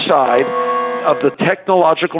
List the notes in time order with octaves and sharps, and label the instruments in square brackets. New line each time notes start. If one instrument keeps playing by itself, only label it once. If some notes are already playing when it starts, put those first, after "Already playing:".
[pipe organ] F3 A#3 B3 [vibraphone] B4 E5 D#6 [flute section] C#6